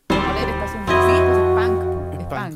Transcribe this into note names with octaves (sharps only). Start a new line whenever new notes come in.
D1 G3 C4 C5 D5
F2 C4 E4 F#4 D#5